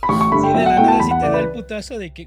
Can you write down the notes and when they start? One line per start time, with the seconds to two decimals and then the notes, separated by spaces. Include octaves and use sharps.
0.03 B5
0.09 A1 C#6
0.21 C#6
0.32 G2 D3 A3 B5
0.43 G5
0.55 B1 E5
0.66 F#5
0.77 B2 A3 E4 G5
0.88 A5
1.00 E2 B5
1.11 F#5
1.23 C#3 E3 D5
1.34 B4